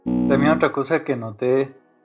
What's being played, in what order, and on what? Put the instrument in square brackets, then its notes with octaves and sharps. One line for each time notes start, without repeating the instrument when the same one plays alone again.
[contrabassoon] B1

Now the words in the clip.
También otra cosa que noté